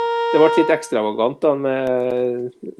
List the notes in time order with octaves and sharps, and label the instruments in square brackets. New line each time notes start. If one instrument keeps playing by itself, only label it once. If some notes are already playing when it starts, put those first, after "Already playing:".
Already playing: [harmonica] A#4